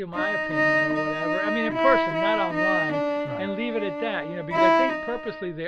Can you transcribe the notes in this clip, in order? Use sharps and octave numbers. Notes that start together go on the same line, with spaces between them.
D#4
D#4
D#4
E4
E4
D#4
D4
D4
E4
D#4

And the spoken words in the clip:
you my opinion or whatever. I mean, in person, not online, Right. and leave it at that. You know, because I think purposely they